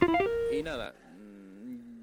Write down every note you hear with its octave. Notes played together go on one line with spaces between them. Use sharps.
F4
E4
F5
G4
A#4